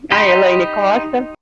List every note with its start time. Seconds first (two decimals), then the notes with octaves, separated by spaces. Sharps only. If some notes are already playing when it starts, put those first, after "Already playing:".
0.12 D#4 G4 B5 C6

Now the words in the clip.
A Elaine Costa.